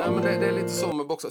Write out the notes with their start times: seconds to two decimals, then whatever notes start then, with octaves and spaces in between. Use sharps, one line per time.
0.05 A2 F3 A#3 D5
0.23 C5
0.40 A#4
0.59 A#4
0.77 C5